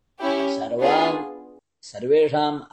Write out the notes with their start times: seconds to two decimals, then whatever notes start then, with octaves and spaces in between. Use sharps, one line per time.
0.20 C#4 E4 G4
0.80 B3 D4 F4 G#4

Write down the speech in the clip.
सर्वान् सर्वेषाम्